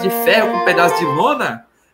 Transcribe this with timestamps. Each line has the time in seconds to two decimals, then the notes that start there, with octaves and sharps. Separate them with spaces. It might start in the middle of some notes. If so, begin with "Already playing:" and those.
Already playing: A#3
0.40 A#3
0.53 F4
0.66 G4
0.78 A#4
0.90 A4
1.03 C5